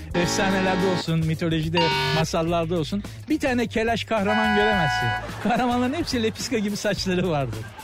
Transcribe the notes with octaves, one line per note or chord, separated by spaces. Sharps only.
E3 A3 C#4 G4 G#5 A#5
G4 A#5
F#5 G#5 B5